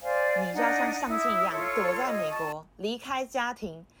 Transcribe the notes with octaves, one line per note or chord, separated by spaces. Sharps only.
C5 D5 F5 G#5
D4 D#4 F#5
E4 D#6
F4 A4 C#5 C6
D#5
A5 C#6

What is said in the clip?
你就要像上期一样躲在美国，离开家庭，